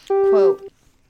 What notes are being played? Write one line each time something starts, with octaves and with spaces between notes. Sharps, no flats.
G4